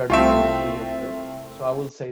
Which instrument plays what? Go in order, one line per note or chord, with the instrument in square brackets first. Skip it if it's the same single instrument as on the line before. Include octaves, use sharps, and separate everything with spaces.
[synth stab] C2 A3 C4 [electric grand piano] F4 E5